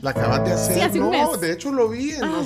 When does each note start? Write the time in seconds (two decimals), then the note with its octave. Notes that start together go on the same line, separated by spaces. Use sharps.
0.16 A1 A2 E3 C#5
0.57 D#5
0.98 B4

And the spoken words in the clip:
la acabas de hacer, Sí, hace un no, mes. de hecho lo vi en, no Ah.